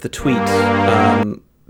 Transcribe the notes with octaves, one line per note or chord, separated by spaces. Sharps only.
G2 A#3